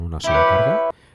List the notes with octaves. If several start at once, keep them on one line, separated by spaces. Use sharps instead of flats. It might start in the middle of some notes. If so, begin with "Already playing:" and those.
E4 G4 B4 C#5